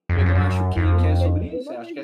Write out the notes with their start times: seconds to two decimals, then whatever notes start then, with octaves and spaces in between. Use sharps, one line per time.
0.09 F2
0.18 F#2
0.26 F2
0.35 F#2
0.77 F2